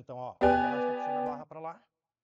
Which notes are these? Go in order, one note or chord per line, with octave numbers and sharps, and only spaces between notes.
B3 G4 D5 G#5 F#6